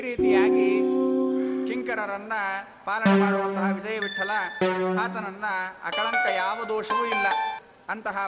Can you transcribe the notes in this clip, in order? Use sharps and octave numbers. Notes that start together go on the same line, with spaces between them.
C4 D4 F#4
G3
A6
F#3
D5
F#5
F5
C5
G5
A5